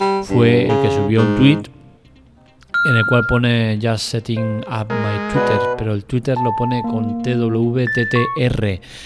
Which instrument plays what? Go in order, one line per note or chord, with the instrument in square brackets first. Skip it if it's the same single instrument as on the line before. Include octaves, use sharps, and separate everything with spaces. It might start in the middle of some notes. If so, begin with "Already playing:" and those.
[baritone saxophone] G3
G2
C#3
G#2
[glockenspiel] F6
[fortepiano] C5
[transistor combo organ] G#3 [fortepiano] A#4
[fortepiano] B2 D5 D#5 [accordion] B4
[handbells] A5
A#3
A6
C#6